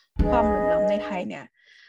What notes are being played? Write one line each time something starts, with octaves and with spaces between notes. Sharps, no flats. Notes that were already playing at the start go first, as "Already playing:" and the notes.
D4 G#4 B4 D#5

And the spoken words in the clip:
ความเหลื่อมล้ำในไทยเนี่ย